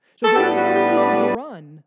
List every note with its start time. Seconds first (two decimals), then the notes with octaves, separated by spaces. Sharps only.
0.24 A4
0.34 A2 G3 B3 D4 G4
0.55 F#4
0.75 G4
0.97 D5
1.17 D5